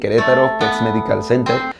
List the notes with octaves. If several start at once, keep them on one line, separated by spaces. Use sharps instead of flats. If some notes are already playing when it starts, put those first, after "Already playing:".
A3
B3
C4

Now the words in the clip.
Querétaro, Pets Medical Center,